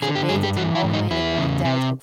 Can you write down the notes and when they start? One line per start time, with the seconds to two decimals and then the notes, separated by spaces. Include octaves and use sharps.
0.02 D3 G#4
0.15 G4
0.29 G2 G#4
0.43 G4
0.57 E3 F#4
0.75 E4
0.83 G#2
0.93 D#4
1.11 E2 E4
1.38 C#3
1.65 C3